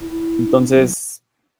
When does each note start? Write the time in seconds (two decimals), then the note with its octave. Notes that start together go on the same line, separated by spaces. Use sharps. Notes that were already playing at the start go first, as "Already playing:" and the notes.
Already playing: E4
0.47 D4
0.61 B3
0.76 F#3